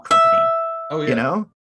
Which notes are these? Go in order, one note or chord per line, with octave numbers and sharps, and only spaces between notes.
E5